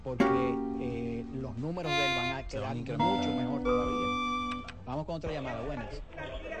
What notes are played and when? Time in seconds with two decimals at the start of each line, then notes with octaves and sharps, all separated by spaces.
0.20 A#3 C#4 F#4 G4
1.85 F4
3.00 B3 D4 F5 A#5
3.65 B4 C6 D6 D#6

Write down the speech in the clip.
Porque eh, los números de él van a van quedar mucho mejor todavía. Vamos con otra llamada, buenas.